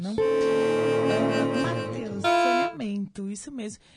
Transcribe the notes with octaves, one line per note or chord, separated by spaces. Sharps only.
A#2 D#3 C4 C#4 A4
E4 F4